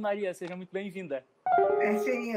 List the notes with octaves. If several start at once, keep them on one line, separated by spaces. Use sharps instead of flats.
F#5
F5
G4
D5
G#4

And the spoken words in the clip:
Maria? Seja muito bem-vinda. É, sim,